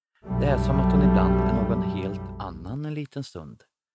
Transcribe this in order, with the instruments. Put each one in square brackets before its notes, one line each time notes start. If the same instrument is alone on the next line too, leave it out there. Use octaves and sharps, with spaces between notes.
[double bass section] B1 F#2 G3 A3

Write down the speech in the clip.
Det är som att hon ibland är någon helt annan en liten stund.